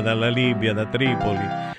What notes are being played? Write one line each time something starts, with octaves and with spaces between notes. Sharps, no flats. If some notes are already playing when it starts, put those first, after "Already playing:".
Already playing: B2 G3 E5
B2 G3
C3 E3 G3 G5
F5
G5
F5